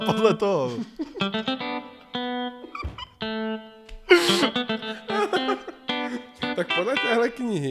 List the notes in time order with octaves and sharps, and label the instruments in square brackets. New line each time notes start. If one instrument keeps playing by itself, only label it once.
[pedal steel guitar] A3
G3
A3
C4
B3 D4
B3
A3
G3
A3
B3
A3
A3
A3
C4
B3 D4
B3 D4
E4 G4
G4 B4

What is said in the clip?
podle toho. Tak podle téhle knihy